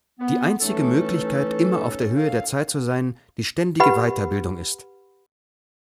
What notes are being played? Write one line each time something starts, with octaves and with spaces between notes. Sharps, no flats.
B3
E3 A3 C#4 D#4 A4
F5
G4 B4 F#5 B5